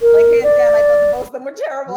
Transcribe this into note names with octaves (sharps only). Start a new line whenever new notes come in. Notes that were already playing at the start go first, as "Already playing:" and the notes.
A#4
D5